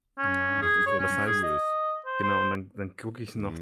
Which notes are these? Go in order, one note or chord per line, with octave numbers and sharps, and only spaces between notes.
C#4
G#4
C#5
C#4
G#4
D#5
C5
C5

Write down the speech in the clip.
Ja, du siehst also- auch, das die heißt- ist. Genau, und dann, dann gucke ich noch Mhm.